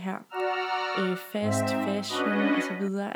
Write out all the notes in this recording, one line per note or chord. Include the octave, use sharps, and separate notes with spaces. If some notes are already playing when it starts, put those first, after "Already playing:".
F#4 D5 F#5 A#5 E6 F6
G#2 C4 E5
C#4 D4 F#4 B4 D#5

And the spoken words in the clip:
her øh, fast fashion og så videre.